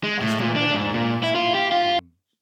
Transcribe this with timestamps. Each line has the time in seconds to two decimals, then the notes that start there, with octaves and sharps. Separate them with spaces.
0.03 G#3
0.21 A2
0.40 A#2
0.56 D4
0.75 G#2
0.94 A#2
1.23 E4
1.35 F4
1.55 G4
1.72 F4